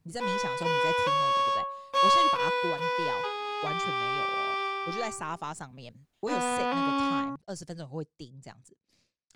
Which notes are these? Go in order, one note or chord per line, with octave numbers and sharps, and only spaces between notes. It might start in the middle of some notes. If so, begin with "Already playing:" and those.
B4
B4
C#5
C#5
B4
B4
G#4
G4
B3
C#4